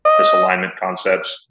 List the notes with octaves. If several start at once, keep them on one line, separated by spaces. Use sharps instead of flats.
D#5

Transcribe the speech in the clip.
misalignment concepts.